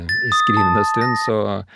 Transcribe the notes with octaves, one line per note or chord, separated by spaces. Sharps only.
A6
D#6
A5
A#6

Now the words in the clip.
i skrivende stund så